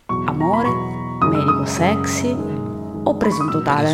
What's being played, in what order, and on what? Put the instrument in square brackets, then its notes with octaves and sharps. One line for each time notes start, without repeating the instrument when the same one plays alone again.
[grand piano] E2 B2 F#3 C#6
A#5
B5
E2 B2 F#3 C#6
F#2 C#3 G#3 D#6
E6
D#6
F#2 C#3 G#3
F#2 D#3 G#3
F#2 D#3 G#3
B5
C#6
D#6
A#2 F#3 E6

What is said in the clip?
Amore, medico sexy o presunto tale.